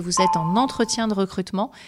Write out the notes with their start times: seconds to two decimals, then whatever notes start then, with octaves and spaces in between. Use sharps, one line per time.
0.17 A5 C6